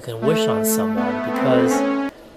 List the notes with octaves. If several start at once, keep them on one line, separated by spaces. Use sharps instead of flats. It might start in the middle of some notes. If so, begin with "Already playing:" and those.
A3
B3
C4
C#4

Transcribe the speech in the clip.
can wish on someone because